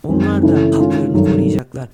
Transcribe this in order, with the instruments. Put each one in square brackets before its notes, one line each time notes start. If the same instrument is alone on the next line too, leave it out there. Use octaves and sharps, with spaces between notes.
[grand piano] F#2 D#3 G#3 C4
C#3 E3 A3 C#4 E4
D#3 G#3 C#4 F4
G2 D#3 F#3 A3 D4